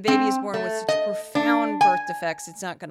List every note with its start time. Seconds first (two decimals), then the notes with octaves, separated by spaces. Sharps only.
0.08 C4
0.54 A3
0.89 D#5
1.35 D4
1.81 G#5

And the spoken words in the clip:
baby is born with such profound birth defects it's not going